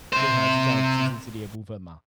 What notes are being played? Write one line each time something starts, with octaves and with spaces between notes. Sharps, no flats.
C3 C5